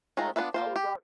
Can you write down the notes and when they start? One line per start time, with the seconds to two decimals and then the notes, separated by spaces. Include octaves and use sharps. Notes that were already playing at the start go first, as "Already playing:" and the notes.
0.17 D#3 G#3 A3 F4 A#5
0.36 B3 D4 F4 B4 E5
0.54 A#3 F4 C5
0.76 G4